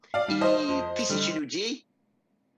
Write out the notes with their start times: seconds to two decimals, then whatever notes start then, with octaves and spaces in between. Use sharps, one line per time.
0.14 D5 F5
0.28 G3
0.41 C5 D#5
0.68 F2
1.09 D3 G3